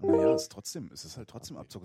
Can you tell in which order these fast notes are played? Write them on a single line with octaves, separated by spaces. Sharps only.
G4 E4 A#4 D#5